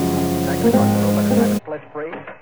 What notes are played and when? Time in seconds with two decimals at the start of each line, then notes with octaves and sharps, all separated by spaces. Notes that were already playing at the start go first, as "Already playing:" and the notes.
Already playing: F#2 C#3 F3 G#3
0.63 A#3
0.73 G#2 F3 G#3 C4
1.31 C4
1.36 A#3